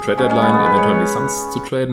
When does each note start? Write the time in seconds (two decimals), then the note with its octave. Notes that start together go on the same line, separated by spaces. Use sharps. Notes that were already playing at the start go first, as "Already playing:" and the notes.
Already playing: G#4
0.18 G#2 C#4
0.30 C#4
0.42 G#2 B3
0.54 B3
0.66 G#2 B4
0.78 C#5